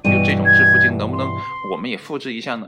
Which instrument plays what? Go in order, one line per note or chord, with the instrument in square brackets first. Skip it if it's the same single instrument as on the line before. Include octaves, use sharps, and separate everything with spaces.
[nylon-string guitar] G2 B2 E3 [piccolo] D#7
[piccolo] G#6
C6